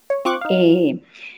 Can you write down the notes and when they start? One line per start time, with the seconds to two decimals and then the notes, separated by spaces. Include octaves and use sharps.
0.10 C#5
0.25 C4 F4 C#6 D6 F#6
0.41 D#4 F5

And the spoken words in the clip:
Eh,